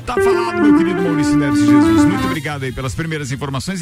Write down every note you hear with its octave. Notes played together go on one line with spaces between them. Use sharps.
G4
F4
F4
D4
E4
F4
G4
D4
D4
E4
D4
C4